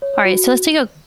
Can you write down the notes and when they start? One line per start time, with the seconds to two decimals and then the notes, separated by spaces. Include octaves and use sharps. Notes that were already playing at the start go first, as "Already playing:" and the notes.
0.02 C#5
0.14 C#5
0.25 F#4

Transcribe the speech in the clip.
all right, so let's take a